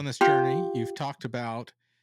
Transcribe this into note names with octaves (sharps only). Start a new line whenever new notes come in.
F4 G4